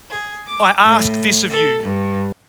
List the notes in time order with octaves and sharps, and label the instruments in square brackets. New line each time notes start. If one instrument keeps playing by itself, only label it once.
[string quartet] G#4
D6
A2
A4
G2